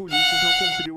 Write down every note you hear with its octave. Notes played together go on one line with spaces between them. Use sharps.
F5 F#5